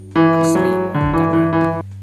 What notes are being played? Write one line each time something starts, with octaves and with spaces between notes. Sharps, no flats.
E3
F#3
D3
E3
E3
E3